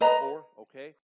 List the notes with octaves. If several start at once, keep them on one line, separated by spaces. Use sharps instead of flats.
B4 D#5 A#5